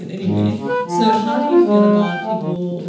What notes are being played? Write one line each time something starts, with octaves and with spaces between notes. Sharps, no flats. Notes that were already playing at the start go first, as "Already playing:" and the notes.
G#2
C#3
B4
F3
A4
D4
F4
G#3
G5
A3
D#3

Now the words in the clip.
it anyway. So, how do you feel about people